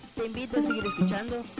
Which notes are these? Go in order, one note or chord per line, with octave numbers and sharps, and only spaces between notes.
D4
F6
D#6
F#3